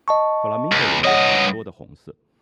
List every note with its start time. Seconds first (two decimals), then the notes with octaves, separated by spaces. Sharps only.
0.08 D#5 A5 C#6
0.72 C#2
1.05 G2 C#5 D#5 F#5